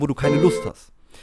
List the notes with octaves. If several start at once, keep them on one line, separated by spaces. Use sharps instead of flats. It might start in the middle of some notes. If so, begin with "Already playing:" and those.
E3 A#3 F4 A4 C5